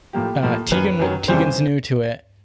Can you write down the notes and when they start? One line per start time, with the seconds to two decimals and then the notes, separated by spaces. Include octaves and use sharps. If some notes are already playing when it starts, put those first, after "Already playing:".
0.13 A2 F3 A#3 G4
0.43 A2 F3 A#3
0.71 F#2 D#3 F#3 B4
0.99 F#2 D#3 F#3
1.28 F2 C#3 E3 G3 C5